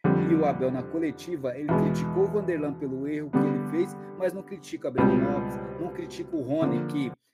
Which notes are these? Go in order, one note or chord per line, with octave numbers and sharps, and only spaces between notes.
F2 D3 G3 C4
E2 B2 G#3
D3 G3 B3
C#2 B2 G3 C4
D3 F3 A#3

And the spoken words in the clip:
e o Abel na coletiva, ele criticou o Vanderlan pelo erro que ele fez, mas não critica o Breno Lopes, não critica o Rony, que